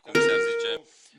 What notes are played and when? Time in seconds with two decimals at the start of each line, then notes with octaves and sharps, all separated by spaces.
0.15 A#4